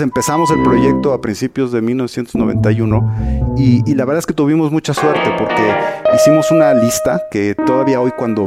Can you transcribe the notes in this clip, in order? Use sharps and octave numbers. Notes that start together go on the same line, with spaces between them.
B5
C2
A3
A2
A2
C2
B2
A2
A3 F#4 G4 C5 C#5
E3 F3 A#3 C#4 D#4
F3 A#3 D#4 F#4 D5 A#5
D#3 G3 A#4 G#5
D#5
D#4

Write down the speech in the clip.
empezamos el proyecto a principios de 1991 y, y, la verdad es que tuvimos mucha suerte porque hicimos una lista que todavía hoy cuando